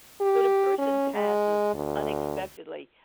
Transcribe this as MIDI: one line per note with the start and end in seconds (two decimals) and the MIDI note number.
0.21 0.78 67
0.78 1.09 61
1.15 1.73 56
1.74 2.41 38